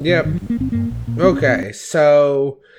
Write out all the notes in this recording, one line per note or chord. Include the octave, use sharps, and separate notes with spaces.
C3
G1 D#3
F3
G2
A#3
G1 C4
G2 A#3
A#1
A#2
A#1 C4
C#4
A#2
C4